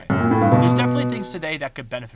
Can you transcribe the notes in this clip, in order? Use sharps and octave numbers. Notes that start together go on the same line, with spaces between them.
F#2
A#2
A2
G2
B2